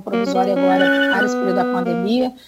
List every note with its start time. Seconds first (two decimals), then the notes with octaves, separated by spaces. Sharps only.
0.13 A#3
0.26 C#4
0.34 B3
0.56 C#4
1.15 A#3
1.20 B3
1.85 A#3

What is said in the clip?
provisória agora para esse período da pandemia,